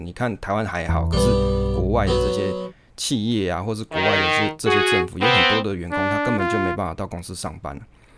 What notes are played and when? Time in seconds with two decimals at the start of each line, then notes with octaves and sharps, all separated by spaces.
0.89 E2
1.13 B1 G2 G3 B3
2.07 F#3 B3
3.92 D#3
4.67 F#4 G#4
5.21 B3 C4
5.92 D4
6.39 F4